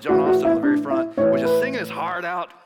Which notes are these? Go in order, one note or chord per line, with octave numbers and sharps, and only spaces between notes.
A2 E3 F#4
F#4
E4
D4
E4
A2 E3 C#5
B4